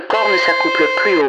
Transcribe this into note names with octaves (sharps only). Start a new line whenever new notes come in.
C5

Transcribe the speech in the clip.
corps ne s'accouple plus au